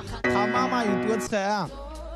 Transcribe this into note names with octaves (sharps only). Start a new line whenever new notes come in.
B2 B6
B1
B2